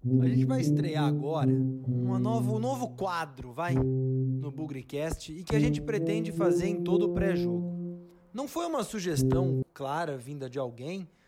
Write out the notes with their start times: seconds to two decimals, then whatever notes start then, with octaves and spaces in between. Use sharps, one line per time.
0.03 B2
0.10 C3
0.19 B2
0.33 C3
0.58 E3
0.64 D3
0.94 D3
1.40 C3
1.85 B2
3.68 C3
5.50 D3
5.96 E3
6.36 E3
6.42 F3
6.87 F3
9.16 C3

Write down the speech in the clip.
a gente vai estrear agora uma um novo quadro, vai, no Bugrecast e que a gente pretende fazer em todo o pré-jogo. Não foi uma sugestão clara vinda de alguém,